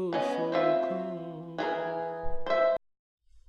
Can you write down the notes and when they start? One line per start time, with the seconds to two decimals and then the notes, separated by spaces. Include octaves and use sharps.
0.13 B3 C#4 D#5
0.52 C4 F4 E5
1.58 E3 G#4 A#4
2.46 C5 E5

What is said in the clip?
सुख